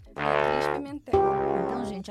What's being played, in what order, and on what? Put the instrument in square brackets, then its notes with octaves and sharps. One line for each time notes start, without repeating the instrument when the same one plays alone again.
[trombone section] D2
[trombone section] C#2 [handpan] G4